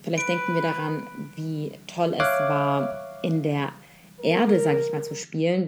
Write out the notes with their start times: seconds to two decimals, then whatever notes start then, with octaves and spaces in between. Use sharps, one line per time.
0.18 B4 D7
2.20 C#5 E5 F5 D6 F#6
4.19 A#4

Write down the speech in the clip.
Vielleicht denken wir daran, wie toll es war, in der Erde, sage ich mal, zu spielen,